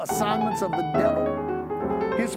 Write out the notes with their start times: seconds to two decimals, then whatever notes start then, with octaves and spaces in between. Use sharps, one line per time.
0.09 C#2 C3 E3 A3 F#5
0.20 G#5
0.31 F#5
0.41 G#5
0.51 A5
0.73 F#5
0.94 E2 D#3 G#3 C#4 E4 E5
1.05 D#5
1.16 D#5
1.26 C#5
1.37 G#4
1.49 F#4
1.70 G#4
1.80 C2 C3 F#3 A3 C4 A4
1.90 G#4
2.01 A4
2.12 C5